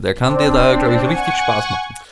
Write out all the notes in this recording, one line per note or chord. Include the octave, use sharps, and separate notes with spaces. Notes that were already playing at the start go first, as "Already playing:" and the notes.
C4 D4
F#5 G#5 C#6